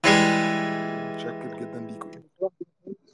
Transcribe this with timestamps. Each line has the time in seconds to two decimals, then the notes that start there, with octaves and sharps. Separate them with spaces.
0.04 E3 G3 G#3